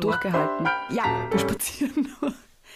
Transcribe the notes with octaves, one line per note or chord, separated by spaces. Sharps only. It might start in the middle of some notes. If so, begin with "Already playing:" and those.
B5 F#6
D4 G4 C5 E5 B5 C6
G5 B5 F6 G6 D7
D#1 F#3 A5 A#5 B6
G#1 G3 C#4 A4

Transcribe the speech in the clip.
durchgehalten. Ja, wir spazieren nur.